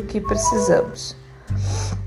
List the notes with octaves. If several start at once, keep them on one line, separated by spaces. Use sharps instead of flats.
C#6
E5
B5
B4